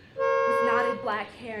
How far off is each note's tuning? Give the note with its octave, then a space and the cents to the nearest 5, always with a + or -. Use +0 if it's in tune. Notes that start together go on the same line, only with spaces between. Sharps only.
A#4 +0 C#5 -40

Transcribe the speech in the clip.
with knotted black hair